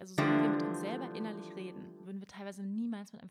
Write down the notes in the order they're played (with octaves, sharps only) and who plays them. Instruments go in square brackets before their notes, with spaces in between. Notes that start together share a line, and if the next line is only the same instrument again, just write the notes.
[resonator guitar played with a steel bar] D3 E3 F3 G3 A3 D4